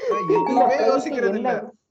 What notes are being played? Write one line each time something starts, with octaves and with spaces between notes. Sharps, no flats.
G#4 C#6
F4
A#5
F4 G#5
F4 F#5
F5
B4 D#5
F#4
B4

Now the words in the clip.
எதுவுமே யோசிக்கிறது இல்ல.